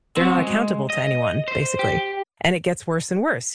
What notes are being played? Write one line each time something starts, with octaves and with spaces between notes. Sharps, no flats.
C4 F#4
G#3
D#5
C5
G4